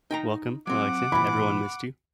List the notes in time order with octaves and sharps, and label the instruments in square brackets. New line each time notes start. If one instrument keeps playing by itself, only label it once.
[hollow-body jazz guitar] D#4 G5 A#5
[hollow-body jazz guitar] F#3 C4 [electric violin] F#5 D6
[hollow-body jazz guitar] A#2 E3 [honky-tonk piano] B5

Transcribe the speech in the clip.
Welcome, Alexia. Everyone missed you.